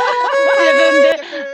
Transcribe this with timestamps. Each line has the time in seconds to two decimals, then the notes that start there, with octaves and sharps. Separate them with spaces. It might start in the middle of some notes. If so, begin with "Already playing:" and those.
Already playing: B4
0.29 C#5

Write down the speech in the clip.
帰りは分で結局